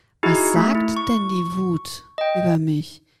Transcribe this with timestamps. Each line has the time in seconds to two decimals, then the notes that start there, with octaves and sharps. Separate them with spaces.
0.23 D#4 E4 F#4 G#4
0.56 A3
0.75 E4
0.97 C#6
2.18 D#5 G5